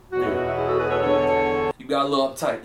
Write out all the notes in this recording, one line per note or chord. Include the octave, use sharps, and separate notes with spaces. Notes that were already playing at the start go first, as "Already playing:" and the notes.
E2 B2 F#3 B3 F#4
E4
F#4
E4
E4 G#4
F#4 A4
G#4 B4
A4 C#5
E2 D3 G#3 A4 C#5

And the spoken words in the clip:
Yeah. you got a little uptight.